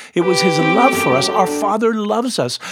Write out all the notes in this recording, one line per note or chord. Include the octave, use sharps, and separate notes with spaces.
G4 B4
B4
C4
A3
F#2
F#3
A4
D4